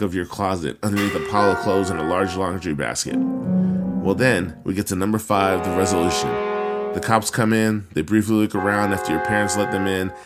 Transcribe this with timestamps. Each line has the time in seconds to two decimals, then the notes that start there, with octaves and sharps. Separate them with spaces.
0.97 G4
1.36 F4 F#4 A#4
3.05 E3 F#3 G3 A3 A#3 C4
3.38 F#2 A#2 D3 D#3 F3 F#3
3.78 F1 E3 G3 C4
4.13 C#3 A#3
5.34 B2 F#3 G#3
8.56 F#4 G#4 C5